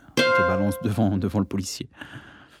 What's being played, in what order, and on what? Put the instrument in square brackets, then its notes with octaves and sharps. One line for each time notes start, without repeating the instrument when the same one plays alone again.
[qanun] C5 F5